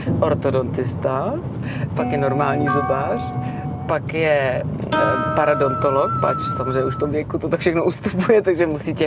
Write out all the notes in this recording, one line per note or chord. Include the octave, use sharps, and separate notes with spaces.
F#2 A#2 E3 C4
B2 B3 F#5
C#6 D6 G6
D#4 E6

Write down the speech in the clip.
Ortodontista, pak je normální zubař, pak je eh, paradontolog, pač samozřejmě už v tom věku to tak všechno ustupuje, takže musí tě